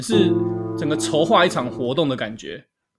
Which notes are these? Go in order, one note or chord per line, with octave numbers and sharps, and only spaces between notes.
A2 F3